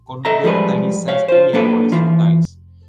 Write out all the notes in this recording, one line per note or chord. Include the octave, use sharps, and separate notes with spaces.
A4 D#5 E5 A#5
F3 G3 G#3 G#4 B4
C#5 F5
F4 C5
F#3 A#3 D4 A4 B4
E3 F4